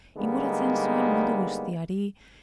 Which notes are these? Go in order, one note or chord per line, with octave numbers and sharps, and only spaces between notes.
D3 G3 G#3 A#3 B3 D#4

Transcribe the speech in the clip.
inguratzen zuen mundu guztiari,